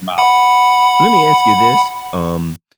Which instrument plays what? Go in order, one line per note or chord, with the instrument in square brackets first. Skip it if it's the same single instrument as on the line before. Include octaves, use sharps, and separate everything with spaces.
[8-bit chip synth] F#5 B5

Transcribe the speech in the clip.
map. Let me ask you this. Um,